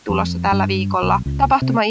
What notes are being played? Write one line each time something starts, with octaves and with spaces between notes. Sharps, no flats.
F2
G2
B1
C#2
C3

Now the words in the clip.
tulossa tällä viikolla. Tapahtuman